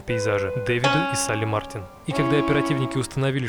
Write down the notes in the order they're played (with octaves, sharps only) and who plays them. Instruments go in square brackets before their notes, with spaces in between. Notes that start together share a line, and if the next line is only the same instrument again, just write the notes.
[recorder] B4
[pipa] C#4
[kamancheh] C#4 E4